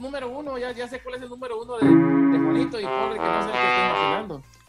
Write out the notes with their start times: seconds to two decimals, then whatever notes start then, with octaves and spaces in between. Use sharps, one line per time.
1.82 C#3 E3
2.83 C3
3.16 E2
3.51 B2
3.90 G2